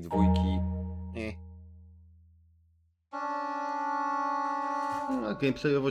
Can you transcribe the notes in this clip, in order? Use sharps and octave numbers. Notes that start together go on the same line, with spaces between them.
E2 F#3 A#4 D#5 G#5 A#5
C#4 D4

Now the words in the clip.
dwójki eh. No, gameplayowo